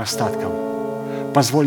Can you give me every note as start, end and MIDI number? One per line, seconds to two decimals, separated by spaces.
0.11 1.51 49
0.11 1.51 57